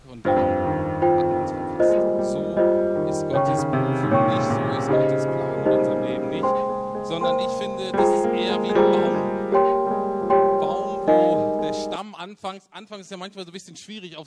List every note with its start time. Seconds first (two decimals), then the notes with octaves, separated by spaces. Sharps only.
0.25 G2 F4 C5 G5
0.36 F2
0.48 G2
0.64 D#3
1.02 F3 F4 C5 G5
1.31 D#3
1.41 F3
1.79 A#3 F4 C5 D#5
1.89 G#3
1.97 G3
2.05 G#3
2.19 G3
2.57 G3 F4 C5 D#5
2.95 D#3
3.34 C#3 C#5 G5 C#6
3.46 D#3
3.58 C#3
3.73 C3
4.03 G#2
4.11 A#2 C#5 G5 C#6
4.50 A#2
4.89 C#3 D#4 G4 C5 D#5
5.27 F3
5.49 A#3
5.57 G#3
5.66 G3 D#4 G4 C5 D#5
6.34 A#3
6.43 G#3 C5 G5 C6
6.69 G#3
6.95 G#3
7.21 A#3 C5 G5 C6
7.94 G3
7.97 G#3 F4 G#4 C5 G5 A#5
8.24 A#3
8.50 G#3
8.69 G#3
8.75 G3 F4 G#4 C5 G5 A#5
9.07 G3
9.14 G#3
9.52 A#3 G4 C#5 G5 C6
9.87 G3
9.91 G#3
10.21 F3
10.30 G3 G4 C#5 G5 C6
11.07 G3 D#4 A#4 D#5 G#5
11.33 G#3
11.59 G#3